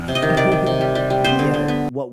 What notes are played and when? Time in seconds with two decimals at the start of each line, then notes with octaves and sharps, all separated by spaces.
0.08 C3
0.15 D#5
0.22 D#3
0.37 D#3 D5
0.52 D#3
0.66 C3
0.81 G3
0.95 G3
1.10 G3
1.24 B3 C5
1.39 D3
1.54 D3
1.68 B3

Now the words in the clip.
up. the uh, what